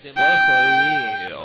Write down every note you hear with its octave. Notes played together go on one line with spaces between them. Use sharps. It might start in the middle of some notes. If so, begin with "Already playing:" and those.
G5